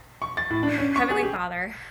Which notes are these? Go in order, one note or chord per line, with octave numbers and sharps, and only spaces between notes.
C#6
A6
A2
D4
C#4
C#6
G#4
G4